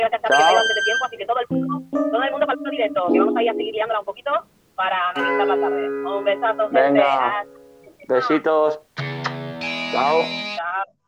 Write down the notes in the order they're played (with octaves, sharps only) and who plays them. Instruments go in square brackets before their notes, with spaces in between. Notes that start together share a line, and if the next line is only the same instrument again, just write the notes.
[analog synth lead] G6
[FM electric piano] E3 C4
C#4 D4 D5 D#5
B3 D4 E4 F4 G#4
[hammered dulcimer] C#3 B4
[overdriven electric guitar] E2 [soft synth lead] C#3
[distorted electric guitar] D#5 G#5 [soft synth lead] D7